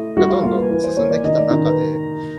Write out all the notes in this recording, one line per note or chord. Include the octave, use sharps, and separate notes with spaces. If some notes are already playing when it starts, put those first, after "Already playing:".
Already playing: A3 E4
G3 F#4
F4
A#3 F4
B4
E3 B4
C5
A#3 C#5
D5
D#3 D#5
D5
D#3
B4